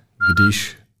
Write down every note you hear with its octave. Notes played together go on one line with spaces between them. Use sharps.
F6
F6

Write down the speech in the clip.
když